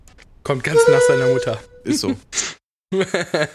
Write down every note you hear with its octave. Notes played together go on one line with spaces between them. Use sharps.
A#4
B4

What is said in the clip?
Kommt ganz nach seiner Mutter. Ist so.